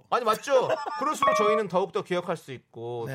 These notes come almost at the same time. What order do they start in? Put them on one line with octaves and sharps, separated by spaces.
C#6 D#5 D6